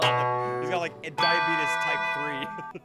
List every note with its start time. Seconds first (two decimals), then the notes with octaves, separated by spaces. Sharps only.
0.02 B2
1.18 E3 B4 A5 D6 G6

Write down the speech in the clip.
got like he's got like a diabetes type three.